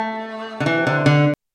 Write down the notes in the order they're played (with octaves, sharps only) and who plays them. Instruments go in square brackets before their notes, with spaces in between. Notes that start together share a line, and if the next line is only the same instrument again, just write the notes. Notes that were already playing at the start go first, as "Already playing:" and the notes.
Already playing: [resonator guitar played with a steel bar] A3
D3
E3
D3
D3